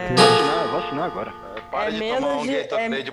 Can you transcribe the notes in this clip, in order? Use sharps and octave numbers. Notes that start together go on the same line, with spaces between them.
F3 A#3 F4 F#4 G#4 A4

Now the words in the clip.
É. Vou, assinar, vou assinar agora. É, para é de tomar um de, Gatorade é...